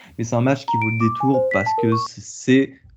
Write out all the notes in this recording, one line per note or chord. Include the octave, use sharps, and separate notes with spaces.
A#5
D7
D6
G#5
C5
B6
A5
A#4
C#6